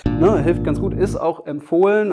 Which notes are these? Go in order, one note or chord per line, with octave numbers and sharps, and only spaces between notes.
G#1 A#2 D4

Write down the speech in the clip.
ne, hilft ganz gut, ist auch empfohlen.